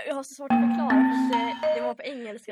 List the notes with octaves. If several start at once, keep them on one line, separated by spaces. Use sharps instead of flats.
A#3
C4
A#5
D#5